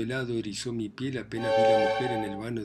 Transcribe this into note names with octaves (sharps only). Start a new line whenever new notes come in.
A4 C#5 G5